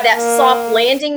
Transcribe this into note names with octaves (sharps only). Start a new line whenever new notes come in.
A#3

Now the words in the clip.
that soft landing